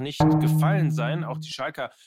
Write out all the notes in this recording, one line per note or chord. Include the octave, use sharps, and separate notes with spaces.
D#3